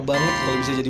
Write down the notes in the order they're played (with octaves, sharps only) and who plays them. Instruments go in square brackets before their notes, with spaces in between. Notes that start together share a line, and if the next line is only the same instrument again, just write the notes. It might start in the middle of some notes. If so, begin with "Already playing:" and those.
[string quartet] D#2 F4 [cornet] G4 [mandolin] A5 [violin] B5 C6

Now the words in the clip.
banget kalau bisa jadi